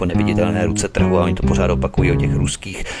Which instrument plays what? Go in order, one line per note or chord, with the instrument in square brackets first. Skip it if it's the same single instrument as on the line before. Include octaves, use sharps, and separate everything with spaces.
[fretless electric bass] G#2
F#2 F#3
C2 G3
G#1 C#2 C#3